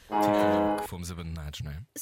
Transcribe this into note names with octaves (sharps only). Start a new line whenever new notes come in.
G#2 G#4
B4
G#4